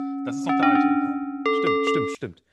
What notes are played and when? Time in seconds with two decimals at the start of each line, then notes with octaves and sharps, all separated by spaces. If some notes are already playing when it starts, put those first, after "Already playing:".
Already playing: C#4
0.49 C#4
0.63 D4
0.75 C#4
1.46 A4
1.67 A4
1.87 A4